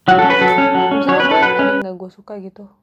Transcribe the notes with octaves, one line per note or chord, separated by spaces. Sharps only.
F#3 F#4
A4
C#4
B4
F#3 A4
C#4
F#3
C#4
F#3 C#5
B4
C#4
A4
F#3 B4
C#4